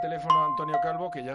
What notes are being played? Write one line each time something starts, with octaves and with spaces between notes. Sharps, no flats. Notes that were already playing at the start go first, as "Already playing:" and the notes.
Already playing: F5
C6
F5